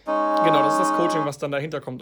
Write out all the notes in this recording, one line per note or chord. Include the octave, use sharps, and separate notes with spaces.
G#3 C#4 D#4